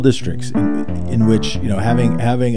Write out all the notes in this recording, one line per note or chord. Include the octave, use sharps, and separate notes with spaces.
B2
A3 D4
F2
D3 A3
F2
E3 B3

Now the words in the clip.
districts in in which you know having having